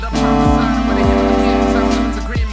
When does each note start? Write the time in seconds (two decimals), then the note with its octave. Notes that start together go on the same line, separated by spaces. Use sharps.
0.13 D3 A3 A#3 C4
0.88 G2